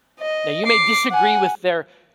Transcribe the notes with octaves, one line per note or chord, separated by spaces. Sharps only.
D#5
D6 C7
F#5 G#5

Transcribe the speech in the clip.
Now, you may disagree with their